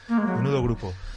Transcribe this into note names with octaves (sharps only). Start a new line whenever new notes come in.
A#3
G#3
F#3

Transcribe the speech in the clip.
Menudo grupo.